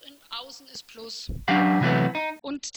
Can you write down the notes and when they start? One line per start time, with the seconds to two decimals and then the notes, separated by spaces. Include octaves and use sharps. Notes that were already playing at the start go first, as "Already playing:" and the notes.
1.48 F#3 C#4 D4 G4 F5 F#5
1.81 C3 E3 F#3 A3 B3
2.15 D#4